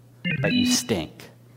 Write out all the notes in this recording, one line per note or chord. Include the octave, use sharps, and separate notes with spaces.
F3
D#3
C3
E3
B3